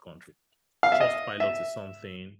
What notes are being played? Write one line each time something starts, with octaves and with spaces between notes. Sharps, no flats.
F5
E5
D#5
E5